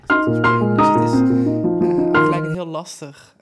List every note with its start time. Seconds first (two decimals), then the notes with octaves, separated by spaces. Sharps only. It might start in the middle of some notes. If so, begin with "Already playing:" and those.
0.10 D#4 C6 F6
0.27 A#2
0.44 A#2 C6 F6
0.61 G#3
0.78 D#4 A#5 D#6
0.95 A#2
1.13 C4
1.30 A#2
1.46 D#4
1.64 F3
1.81 F3
1.98 D#4
2.14 D#3 C6 F6
2.31 D#3